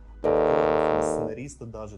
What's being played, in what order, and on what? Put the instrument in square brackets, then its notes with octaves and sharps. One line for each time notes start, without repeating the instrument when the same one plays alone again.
[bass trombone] D#2 [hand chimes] A4 B4 D5